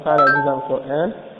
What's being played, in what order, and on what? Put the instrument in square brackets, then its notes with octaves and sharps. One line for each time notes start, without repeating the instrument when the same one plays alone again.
[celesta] F5
E6
G6
A5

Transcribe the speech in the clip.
dit dans le Coran,